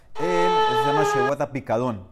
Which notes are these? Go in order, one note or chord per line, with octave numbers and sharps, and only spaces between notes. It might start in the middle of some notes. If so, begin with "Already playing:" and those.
A4
G#4